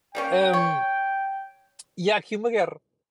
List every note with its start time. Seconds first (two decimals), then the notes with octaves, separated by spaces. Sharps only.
0.15 G3 A#3 C#4 G5
0.53 C#5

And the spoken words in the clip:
Um, e há aqui uma guerra.